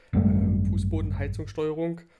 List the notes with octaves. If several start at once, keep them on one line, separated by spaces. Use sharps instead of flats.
G#1 F#2 G3 A3